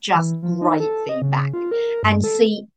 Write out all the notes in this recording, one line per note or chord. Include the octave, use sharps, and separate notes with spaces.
E3
F3
D#4
A4
D#5
C#3
F4
A#4
G2
A4